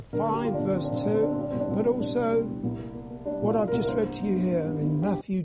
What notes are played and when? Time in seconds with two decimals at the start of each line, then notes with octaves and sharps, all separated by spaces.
0.13 D3 A#4
0.28 A#3
0.34 G4
0.43 G2 F4
0.54 D4
0.59 D3
0.75 A#3 C4
0.84 D4
0.91 D3 C4
1.03 D3 D4
1.13 C4
1.22 G2 D4
1.32 C4
1.38 G3 D4
1.50 C2 C4
1.60 D4
1.69 C2 C4
1.84 G3
2.00 C2 D4
2.17 C3
2.31 G3
2.48 C2
2.63 C2
2.79 A#3
2.95 A#3
3.11 A#3
3.25 G3 D4
3.41 C2
3.47 F4
3.56 G3
3.68 C2 A#4
3.81 A#4
3.88 G2 C5
4.04 A#3
4.20 G2
4.36 G2
4.51 G2
4.66 G2
4.82 G2
5.02 G4